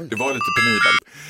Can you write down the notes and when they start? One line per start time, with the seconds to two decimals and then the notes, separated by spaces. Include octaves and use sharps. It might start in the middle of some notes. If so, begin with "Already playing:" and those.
0.17 E7
0.41 D6
0.56 E6 G#6 C7
0.81 F6 F#6 A#6 C#7 G7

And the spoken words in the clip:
Det var lite penibelt.